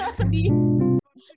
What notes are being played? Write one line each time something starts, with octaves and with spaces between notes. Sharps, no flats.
G#1 G#2 F3
B2 G#3 D4 F4
C3 G3 C4 F4